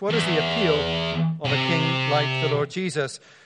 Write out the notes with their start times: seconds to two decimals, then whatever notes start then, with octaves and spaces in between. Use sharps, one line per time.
0.09 E2
1.45 C3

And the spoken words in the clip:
What is the appeal of a king like the Lord Jesus?